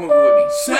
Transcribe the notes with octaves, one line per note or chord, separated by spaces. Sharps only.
D5